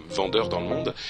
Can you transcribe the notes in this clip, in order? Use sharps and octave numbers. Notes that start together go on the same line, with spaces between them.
D#3 C5
C3 A#4
F2 C5
A3 D#5
C3 D#5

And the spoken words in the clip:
vendeurs dans le monde,